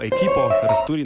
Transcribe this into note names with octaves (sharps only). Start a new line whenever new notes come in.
C5
C#5
E5
A#5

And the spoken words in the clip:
ekipo Rasturi